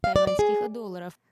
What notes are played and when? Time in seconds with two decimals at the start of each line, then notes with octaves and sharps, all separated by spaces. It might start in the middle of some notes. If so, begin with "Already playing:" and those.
0.04 F5
0.16 D5
0.27 D5
0.39 G#4